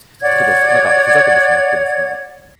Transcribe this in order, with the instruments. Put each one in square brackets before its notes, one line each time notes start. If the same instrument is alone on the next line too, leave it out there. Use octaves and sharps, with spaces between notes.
[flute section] C#5 D5 F#5 G#6